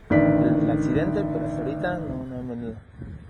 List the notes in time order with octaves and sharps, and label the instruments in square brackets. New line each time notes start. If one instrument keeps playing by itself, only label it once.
[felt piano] A1 D3 D#3 D5 B6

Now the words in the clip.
del accidente, pero hasta ahorita no, no han venido.